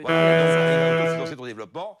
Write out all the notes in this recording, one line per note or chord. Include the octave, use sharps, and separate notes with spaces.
E3